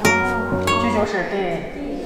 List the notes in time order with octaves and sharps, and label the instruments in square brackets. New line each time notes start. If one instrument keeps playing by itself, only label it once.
[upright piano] F#2 [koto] A#4
[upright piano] F#2
[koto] C#5